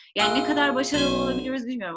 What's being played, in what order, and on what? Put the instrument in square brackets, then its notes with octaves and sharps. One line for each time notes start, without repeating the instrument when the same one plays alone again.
[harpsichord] A#1 D#5 C6 [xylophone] G#5 E6 F#6
[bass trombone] B1 [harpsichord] C5 G#5 [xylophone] D5 B6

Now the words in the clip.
Yani ne kadar başarılı olabiliyoruz bilmiyorum.